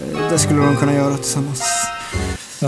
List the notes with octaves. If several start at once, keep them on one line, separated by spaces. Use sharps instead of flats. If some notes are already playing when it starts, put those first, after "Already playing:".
G#4 D#5 F#5 C#6 E6
G2 D3 G3
A#2 C4 G4 D#6
F5 A#5 D#6 E6 G6
C#2 F#2 F#4 C7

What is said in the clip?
det skulle de kunna göra tillsammans. Ja.